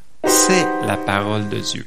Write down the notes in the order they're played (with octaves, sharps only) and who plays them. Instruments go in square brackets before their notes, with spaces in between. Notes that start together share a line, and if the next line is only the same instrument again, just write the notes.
[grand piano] D#4 F#4 G4 B4 C5 F#5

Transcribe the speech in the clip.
c'est la parole de Dieu.